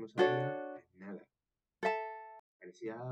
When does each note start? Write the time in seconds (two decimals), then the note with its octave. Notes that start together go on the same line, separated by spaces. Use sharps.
0.18 D4 F#4 A4 C#5
1.83 A4 E5 A5